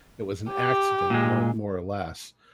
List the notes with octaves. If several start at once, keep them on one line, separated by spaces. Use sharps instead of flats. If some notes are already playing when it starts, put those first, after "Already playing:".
G4
A#2 G#3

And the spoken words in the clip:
It was an accident, mo- more or less.